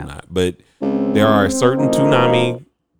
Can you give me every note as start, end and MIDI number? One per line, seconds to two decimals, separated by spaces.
0.82 1.51 37
0.82 2.20 60
1.78 2.49 33
1.78 2.53 53
1.78 2.53 58
1.78 2.53 63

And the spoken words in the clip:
will not. But there are certain Toonami